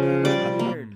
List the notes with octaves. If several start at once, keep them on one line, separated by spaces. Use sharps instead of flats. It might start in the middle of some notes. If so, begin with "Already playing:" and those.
Already playing: C#3 F3
G3 D5
A#3